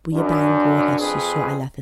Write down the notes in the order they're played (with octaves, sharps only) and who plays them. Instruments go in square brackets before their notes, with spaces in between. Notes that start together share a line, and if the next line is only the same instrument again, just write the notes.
[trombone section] F#2 [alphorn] D4
[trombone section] F2 G#4 B4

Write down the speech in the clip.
بوی بنگ و هشیش و علف